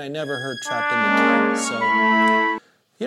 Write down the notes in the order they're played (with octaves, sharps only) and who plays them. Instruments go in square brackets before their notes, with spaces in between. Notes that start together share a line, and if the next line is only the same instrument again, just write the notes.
[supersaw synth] G#6
[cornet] D4
[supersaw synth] G#3 A#3 C#4
C#6 F6
[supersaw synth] A3 E4 [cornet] B5